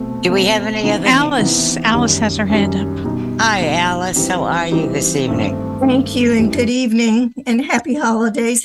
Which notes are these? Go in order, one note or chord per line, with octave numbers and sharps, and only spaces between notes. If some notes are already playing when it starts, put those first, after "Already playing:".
Already playing: B2 A3 C4
B2 A3 C4
C3 E3 B3 D#4
C3 E3 B3 D#4
F#2 D#3 G3
F#2 D#3 G3
B2 G3 D#4
B2 G3 D#4
E3 G3 C4 D#4 G4
E3 G3 C4 D#4 G4
G2 D#3 A3 C4
G2 D#3 A3 C4
F#2 E3 G3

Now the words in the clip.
Do we have any other? Alice. Alice has her hand up. Hi, Alice. How are you this evening? Thank you and good evening and happy holidays.